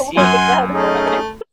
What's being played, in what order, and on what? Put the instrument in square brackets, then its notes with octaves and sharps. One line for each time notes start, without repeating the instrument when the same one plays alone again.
[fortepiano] F#2 [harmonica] F#5 G#5 C6
[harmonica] A3 [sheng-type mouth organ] C#4 D#4 G#4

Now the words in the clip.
思う時あるからね。